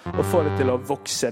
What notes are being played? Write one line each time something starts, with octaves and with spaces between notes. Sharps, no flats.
F2
F#2
G2